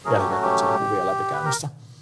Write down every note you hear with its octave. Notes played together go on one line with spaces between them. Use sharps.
F#3 A3 C#4 G#4 A#4
G4
F#4
G4
B4
A#4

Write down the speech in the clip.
jälkikäteen siihen kuvien läpikäynnissä.